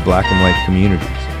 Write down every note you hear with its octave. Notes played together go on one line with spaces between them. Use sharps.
A#3 F4 A#5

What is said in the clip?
black and white communities.